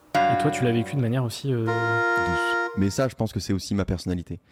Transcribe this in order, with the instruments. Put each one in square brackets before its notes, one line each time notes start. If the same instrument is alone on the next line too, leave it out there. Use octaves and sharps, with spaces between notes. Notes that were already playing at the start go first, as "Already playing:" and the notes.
[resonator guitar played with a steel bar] G2 F#3 F5
[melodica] F4 A#4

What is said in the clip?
Et toi, tu l'as vécu de manière aussi douce. Mais ça, je pense que c'est aussi ma personnalité.